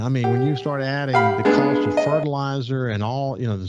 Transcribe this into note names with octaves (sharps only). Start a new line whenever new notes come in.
G4
G4 F5 B5
G#3 B3 D4 G#4
D#5